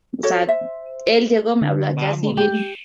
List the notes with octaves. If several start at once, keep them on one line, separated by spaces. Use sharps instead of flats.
F#4 A4 C#5
C5 E5
D3
G#3 G4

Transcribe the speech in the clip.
O sea, él llegó, me habló acá así bien